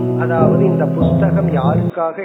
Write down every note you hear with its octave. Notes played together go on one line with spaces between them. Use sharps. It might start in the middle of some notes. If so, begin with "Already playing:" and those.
Already playing: B2 F#3 B3 E4
C3 E3 G#3 C#4 F#4
F2 C#3 E3
A#2 F3 G#3